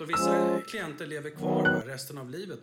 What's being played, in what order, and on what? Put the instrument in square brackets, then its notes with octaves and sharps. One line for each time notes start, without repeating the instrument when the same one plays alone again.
[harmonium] F3 G#3 C#4 F4 [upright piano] E6
[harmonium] D#3 F#3 B3
[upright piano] F#6